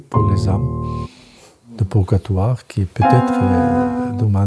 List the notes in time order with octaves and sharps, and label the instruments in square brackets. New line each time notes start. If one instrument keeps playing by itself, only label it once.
[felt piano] D#1 C6
[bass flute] B3 [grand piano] C4 F5 G#5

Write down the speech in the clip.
pour les âmes de purgatoire qui peut-être est de mon